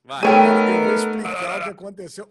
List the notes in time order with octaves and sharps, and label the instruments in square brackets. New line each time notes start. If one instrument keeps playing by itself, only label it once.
[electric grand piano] A3 D#7 [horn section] B3 D#4 A#4 [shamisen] G#4 C#5 G5